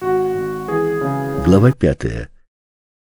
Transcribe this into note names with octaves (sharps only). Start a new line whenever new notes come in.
G#1 F#4
G#1
E3 G#4
C#3
C#3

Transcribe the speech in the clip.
Глава пятая.